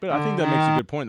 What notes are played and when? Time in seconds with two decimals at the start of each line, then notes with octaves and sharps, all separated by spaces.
0.10 D3
0.42 D#3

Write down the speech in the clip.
But I think that makes a good point.